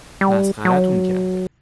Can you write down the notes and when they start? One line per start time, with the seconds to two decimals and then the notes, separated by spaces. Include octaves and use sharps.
0.21 G3
0.65 F#3